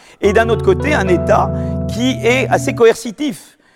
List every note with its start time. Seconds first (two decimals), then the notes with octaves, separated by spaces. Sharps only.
0.24 E2 F#4
0.45 C#3
0.53 A4
0.66 E2
0.80 B4
0.86 F#3
1.06 E2 E5
1.28 C#3
1.48 E2
1.68 F#3
1.89 B2
2.09 A3
2.29 B2
2.51 C#4